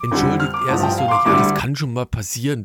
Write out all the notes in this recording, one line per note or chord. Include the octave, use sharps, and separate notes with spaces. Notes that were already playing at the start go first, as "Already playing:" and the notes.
Already playing: D6
F2 D3 G3
F6
D6
A1 G2 F3 A5
G5
F5
C6
D6
D2 D3 G3 D6